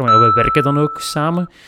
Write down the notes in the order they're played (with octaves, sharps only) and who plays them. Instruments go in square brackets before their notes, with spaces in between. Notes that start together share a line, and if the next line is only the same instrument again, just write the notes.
[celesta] E6